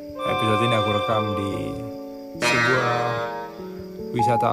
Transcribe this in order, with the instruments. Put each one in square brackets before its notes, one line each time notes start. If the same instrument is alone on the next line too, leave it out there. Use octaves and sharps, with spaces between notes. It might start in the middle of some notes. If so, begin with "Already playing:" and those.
[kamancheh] C5 D6
[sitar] A#2
[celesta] G#5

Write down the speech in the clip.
episode ini aku rekam di sebuah wisata